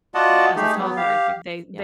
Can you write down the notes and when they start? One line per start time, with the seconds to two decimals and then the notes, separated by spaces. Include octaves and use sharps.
0.15 F4 F#4 D5 D#5 F#5 A5
0.56 A3 D#4 G4 G#4
0.79 F#3 B3
0.97 G4 F5